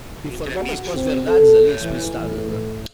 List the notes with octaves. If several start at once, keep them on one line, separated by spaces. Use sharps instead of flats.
F#4
C4
A4
E3
A2